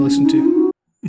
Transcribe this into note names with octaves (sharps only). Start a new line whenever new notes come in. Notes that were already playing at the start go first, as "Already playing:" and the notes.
Already playing: C#4
D#4
D#4
F4
F#4